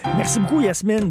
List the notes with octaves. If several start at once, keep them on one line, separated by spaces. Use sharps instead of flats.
C#2 C3 F3 C4 F4 G5